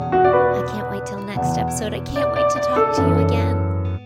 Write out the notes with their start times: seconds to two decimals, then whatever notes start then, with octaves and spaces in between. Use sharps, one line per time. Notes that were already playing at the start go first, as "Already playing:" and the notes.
Already playing: E2 B2
0.12 F#4
0.25 D5
0.33 B4
1.35 E2 B2
2.16 D5
2.36 D5
2.56 D5
2.76 A4
2.97 F#2 E3